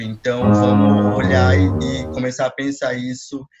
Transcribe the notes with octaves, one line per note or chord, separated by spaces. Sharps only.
G#2
F#2
D#2